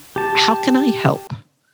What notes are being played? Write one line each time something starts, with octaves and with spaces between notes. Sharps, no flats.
G4 A5